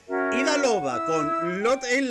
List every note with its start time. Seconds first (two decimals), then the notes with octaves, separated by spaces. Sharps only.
0.07 C#4 F#4 A#4 E5
0.63 F#5
0.91 E4 E5 E6
1.61 G5